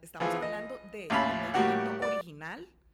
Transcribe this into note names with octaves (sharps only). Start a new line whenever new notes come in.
E3 F3 F4 G#4
D#5
A1 D#2 C#4 F5 A5 B5
A2 G3 A#3 F#4 G4 F#5
D5